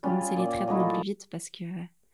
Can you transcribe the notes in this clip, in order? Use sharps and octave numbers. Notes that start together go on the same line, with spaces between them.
G3 C#4 F4 C#5
G#4
A#2 D5
F#3 A3 D#4 E4
F3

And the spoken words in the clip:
commencer les traitements plus vite parce que